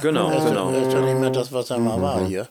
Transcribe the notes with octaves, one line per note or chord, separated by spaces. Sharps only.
F3
D#3
C3
A#2
F#2
F#2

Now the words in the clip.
Genau, er ist genau. Er ist ja. nicht mehr das, was er mal war hier.